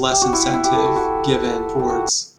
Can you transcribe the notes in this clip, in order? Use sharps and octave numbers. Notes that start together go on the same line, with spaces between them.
G4
F#4
E4
E4
G4
A4
F#4
F#4
G4
F#4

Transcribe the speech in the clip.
less incentive given towards